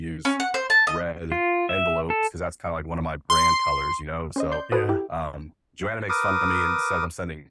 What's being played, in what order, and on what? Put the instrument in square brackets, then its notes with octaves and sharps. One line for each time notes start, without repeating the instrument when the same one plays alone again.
[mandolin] C#4
F#5
C5
A5
D#5
[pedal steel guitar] F4
E5
A4
[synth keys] C6
[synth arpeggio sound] C#4 C5 D#5
D5 C6 G6
F#4 A4 B4 C5 F#5 D#6
E4 G4
[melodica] A#4 B4 D6 D#6